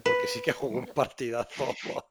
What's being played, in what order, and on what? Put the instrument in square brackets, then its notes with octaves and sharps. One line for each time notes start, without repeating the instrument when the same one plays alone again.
[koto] B4